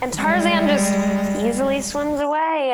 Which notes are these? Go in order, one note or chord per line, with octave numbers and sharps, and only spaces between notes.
G3 G#3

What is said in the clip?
And Tarzan just easily swims away